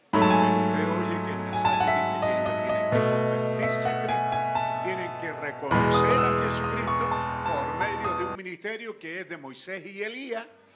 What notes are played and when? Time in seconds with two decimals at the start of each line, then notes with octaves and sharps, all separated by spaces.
0.13 G#2 F#3 A3 B5
0.22 A5
0.30 G#5
0.39 A5
1.53 G#5
1.65 A5
1.73 G#5
1.80 F#5
1.88 E5
2.22 D#5
2.46 D#5
2.69 D#5
2.92 B2 A3
3.63 E5
3.85 F#5
4.09 G#5
4.32 G#5
4.55 A5
5.71 E2 B2 G#3 B5
5.94 D#6
6.11 D#6
6.18 E6
6.64 D#6
6.87 C#6
7.11 A5
7.46 A5
7.81 A5
8.04 D#6